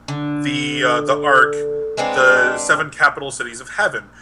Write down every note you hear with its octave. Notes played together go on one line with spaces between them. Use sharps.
D3
G#3 B3 C4 D4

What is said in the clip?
the uh, the arc, the seven capital cities of heaven,